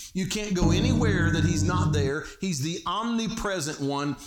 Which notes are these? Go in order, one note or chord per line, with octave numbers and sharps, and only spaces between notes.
F#1 G2 D#3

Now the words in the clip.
You can't go anywhere that He's not there. He's the omnipresent one.